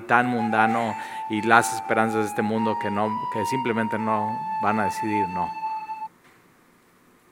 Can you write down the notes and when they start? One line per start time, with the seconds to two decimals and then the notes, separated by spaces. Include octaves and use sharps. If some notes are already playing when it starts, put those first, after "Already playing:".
0.18 F#5
0.38 G#5
0.50 G5
0.81 A#5
0.85 A5
1.36 A5
1.60 G5
1.83 G5
2.07 G#5
2.55 A#5
3.02 B5
3.33 A#5
3.66 B5
3.69 A#5
3.97 A5